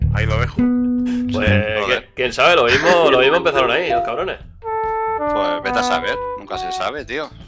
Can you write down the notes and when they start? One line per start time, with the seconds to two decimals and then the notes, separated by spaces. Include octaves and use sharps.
0.01 D1
0.59 B3
1.47 G2
2.83 D#4 G4 A4 B4 E5
3.03 C#4 F4 G4 G#4
3.24 A#5
3.55 F4 G4 A#4 A#5
3.90 F4 E5 F5
4.65 A4
5.19 D4
5.64 B3
6.03 B4
6.51 F#4